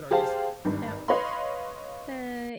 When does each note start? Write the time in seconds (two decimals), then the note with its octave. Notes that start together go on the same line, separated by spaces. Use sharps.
0.11 G4 G#4 C5 F5 A5
0.65 G#1 G2
1.08 B4 C#5 D#5 F5 B5 C6